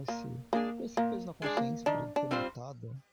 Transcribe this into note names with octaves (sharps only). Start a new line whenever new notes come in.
A#2 A#3
G#3 A#3 D4 G#4 D5
A#2 A#3
G#3 D4 G#4 D5
A#3
D#3 D4
D4
G3 C4 F4 C5